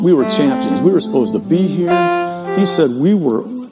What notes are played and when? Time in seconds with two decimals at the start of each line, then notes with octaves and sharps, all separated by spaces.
0.20 G3 A3
0.48 A3 C4
0.76 G3
1.05 A3
1.46 G3
1.89 F3 F4
2.45 G4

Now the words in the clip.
We were champions. We were supposed to be here. He said, We were.